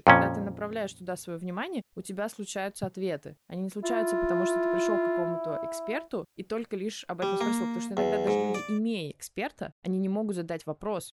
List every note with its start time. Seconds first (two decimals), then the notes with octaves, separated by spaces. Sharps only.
0.07 F2 A#2 C#4
3.83 E4 F4
7.22 G3
7.41 A#3
7.97 E2
8.27 G#2
8.55 D5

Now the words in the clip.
И когда ты направляешь туда свое внимание, у тебя случаются ответы. Они не случаются, потому что ты пришел к какому-то эксперту и только лишь об этом спросил. Потому что иногда даже люди, имея эксперта, они не могут задать вопрос.